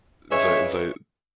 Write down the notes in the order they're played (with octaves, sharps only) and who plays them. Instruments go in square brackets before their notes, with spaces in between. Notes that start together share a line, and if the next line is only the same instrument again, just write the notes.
[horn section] C#3 E3 G#3 C#5 E5